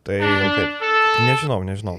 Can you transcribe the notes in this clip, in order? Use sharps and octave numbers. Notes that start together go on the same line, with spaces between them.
D4
A4